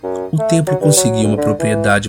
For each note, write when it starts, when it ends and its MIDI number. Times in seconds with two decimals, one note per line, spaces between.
0.03 0.25 42
0.38 0.56 57
0.67 0.76 54
0.81 0.94 43
0.96 1.19 54
1.22 1.32 38
1.37 1.52 50
1.59 1.90 52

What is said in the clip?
o templo conseguiu uma propriedade